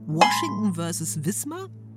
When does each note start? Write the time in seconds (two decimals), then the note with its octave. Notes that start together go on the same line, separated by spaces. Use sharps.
0.21 G#5 B5 C6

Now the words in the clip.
Washington versus Wismar?